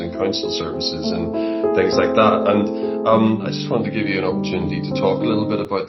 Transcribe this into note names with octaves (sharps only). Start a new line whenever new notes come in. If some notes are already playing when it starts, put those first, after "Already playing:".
Already playing: A3 C4
E4
G#4
C4
A3
E4
G#4
C4
A3
E4
G#4
G3
D3
C4
D#4
G3
D3
C4
D#4